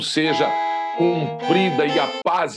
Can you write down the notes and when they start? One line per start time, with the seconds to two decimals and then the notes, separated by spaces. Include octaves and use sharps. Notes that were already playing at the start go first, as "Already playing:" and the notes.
0.23 E4 G#4
0.96 A#3
1.40 B3 G5
1.87 C4 A4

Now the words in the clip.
seja cumprida e a paz